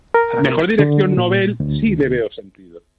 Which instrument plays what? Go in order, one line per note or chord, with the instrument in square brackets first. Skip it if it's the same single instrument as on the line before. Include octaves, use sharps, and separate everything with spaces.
[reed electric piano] A#4
D3
A#2
D2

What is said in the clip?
Para mí. Mejor dirección novel sí le veo sentido,